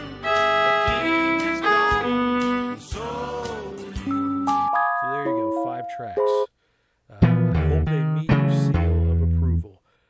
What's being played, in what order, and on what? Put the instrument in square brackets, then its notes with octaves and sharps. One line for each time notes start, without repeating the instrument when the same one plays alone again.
[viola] G#4 E5
E4
G#4
B3
[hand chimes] C#4 E6
G#5 A5 D6
F5 B5 C#6 D#6 G#6
E4 C#5 B5
F5
G#4 C5 E5 B5
[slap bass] A#2 E3 F3 B3
D#2 D3
D#3
C#3 E3 F#3 A3
E2